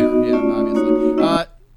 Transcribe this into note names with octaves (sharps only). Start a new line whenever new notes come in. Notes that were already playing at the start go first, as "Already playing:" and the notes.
Already playing: B3 D#4 F#4 D#5
A3 C#4 F4 D5
A#3 D#4 F#4 C#5
G#3 C#4 E4 D#5